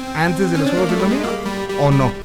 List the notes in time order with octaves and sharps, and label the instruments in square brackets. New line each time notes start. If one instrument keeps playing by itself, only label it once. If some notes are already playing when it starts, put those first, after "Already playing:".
Already playing: [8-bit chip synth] C4
C#4
D4
A#3
A3
G3
G#3
A#3
G3
G3
G3